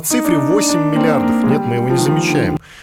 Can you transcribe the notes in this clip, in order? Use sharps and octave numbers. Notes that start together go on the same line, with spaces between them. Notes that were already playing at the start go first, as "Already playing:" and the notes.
D#4
D4
D#4
D4
D4
A#3
C4
A#3
G#3
G3
F3
D#3
F3
D3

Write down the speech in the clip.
цифре 8 миллиардов? Нет, мы его не замечаем.